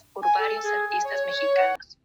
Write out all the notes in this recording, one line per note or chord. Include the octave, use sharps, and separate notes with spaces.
G#5
A4
G#4
G#5
C#5
C#5
F#5